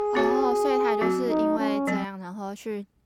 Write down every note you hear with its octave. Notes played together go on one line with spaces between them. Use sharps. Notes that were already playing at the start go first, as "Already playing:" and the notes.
Already playing: G#4
C4 F#4 C#5
F#3 C4 F#4
D#4
C#4
F#3 C4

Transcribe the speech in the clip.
哦，所以他就是因为这样，然后去